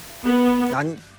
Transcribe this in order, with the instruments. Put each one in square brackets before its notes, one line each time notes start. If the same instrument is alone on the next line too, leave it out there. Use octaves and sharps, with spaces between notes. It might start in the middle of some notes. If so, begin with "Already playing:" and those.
[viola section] B3